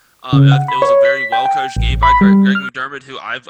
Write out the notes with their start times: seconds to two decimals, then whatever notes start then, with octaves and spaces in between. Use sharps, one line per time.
0.33 C#3
0.52 F#5
0.68 B5
0.82 C#5
1.05 B6
1.32 G5
1.45 G5
1.76 A1
1.90 A1
2.03 B5
2.21 G3
2.55 F6